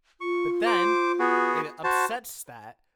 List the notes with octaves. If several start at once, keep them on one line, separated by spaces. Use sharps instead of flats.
F4 C#6
C5 D6
B3 F#4 G#4
F#4 C5 A5